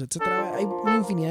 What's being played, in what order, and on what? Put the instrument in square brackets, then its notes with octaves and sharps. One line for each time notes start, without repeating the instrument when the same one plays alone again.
[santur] D4 [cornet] A4
[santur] F3
A#3
F3
[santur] A#3 [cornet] A4
[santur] A#3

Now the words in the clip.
etc. Hay una infinidad